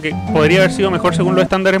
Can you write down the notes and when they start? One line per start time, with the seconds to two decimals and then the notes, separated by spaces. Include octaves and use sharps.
0.11 F#2 G5
0.27 A3 F#5
0.43 E3 G5
0.58 C4 F#5
0.75 F#2
0.83 E5
0.91 A3
1.07 E3 E5
1.16 D#5
1.23 C4 E5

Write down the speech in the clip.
que podría haber sido mejor según los estándares